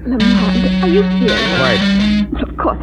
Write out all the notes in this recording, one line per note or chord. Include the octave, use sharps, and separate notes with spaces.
G3
F#3
G#3
A3
F#3
F3
F#3
G3
G#3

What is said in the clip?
Lamont, are you serious? Quite. Well, of course